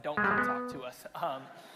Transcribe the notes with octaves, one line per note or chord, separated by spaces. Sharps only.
G#3
G3
G#3
B3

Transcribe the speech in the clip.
don't come talk to us. Um,